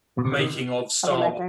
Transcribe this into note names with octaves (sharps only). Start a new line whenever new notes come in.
B2
C3
D3
D#3